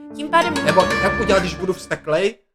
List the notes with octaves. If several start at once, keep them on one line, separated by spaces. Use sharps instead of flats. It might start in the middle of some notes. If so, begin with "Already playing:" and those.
Already playing: D4
A3
F3
A#4
G2
C#5
G2 D5
C#2 C#5
D5
C#2
C#4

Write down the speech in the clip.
Tím pádem... Nebo jak udělat, když budu vsteklej,